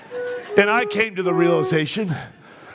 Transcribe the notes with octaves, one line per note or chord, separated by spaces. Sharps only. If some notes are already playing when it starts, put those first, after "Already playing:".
B4
G#4
F#4